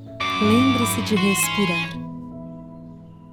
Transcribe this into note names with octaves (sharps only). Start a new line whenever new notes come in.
F#2 D6
F#4 C6
C#4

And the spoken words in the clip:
Lembre-se de respirar